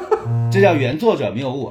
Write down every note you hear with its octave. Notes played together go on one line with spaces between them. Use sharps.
A#2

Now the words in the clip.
这叫原作者谬误。